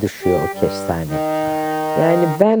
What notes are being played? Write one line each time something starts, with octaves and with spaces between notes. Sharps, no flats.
G4
G2 G3
D#3 D#4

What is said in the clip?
düşüyor o kestane. Yani ben